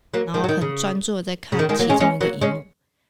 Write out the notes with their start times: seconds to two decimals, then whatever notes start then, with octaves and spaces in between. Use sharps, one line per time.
0.14 F#3 A#3
0.34 D#3 G#3
0.44 F#3
0.49 D#3
0.61 C#3
1.52 C#3
1.59 D#3
1.69 D#3 G#3
1.79 F#3 A#3
1.90 G#3 C#4
2.00 G#3 C#4
2.21 F#3 A#3
2.41 G#3 C#4